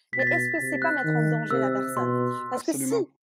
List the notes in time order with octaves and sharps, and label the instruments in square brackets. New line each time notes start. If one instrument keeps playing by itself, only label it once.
[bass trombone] B2 [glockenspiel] B6
[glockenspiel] A6
B6
[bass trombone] C3
[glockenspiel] F#6
[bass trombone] D#3
[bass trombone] C3 [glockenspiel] E6
[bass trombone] B2 [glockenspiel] C6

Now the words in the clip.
Mais est-ce que c'est pas mettre en danger la personne? Parce que si,